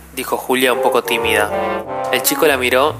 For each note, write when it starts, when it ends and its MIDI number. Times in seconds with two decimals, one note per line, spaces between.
0.72 0.92 48
0.72 0.92 53
0.72 0.92 67
0.72 0.92 68
0.72 0.92 72
1.05 1.42 50
1.05 1.42 70
1.48 1.77 45
1.48 1.77 53
1.48 1.77 55
1.85 2.22 43
1.85 2.22 48
2.24 2.48 61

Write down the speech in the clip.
dijo Julia un poco tímida. El chico la miró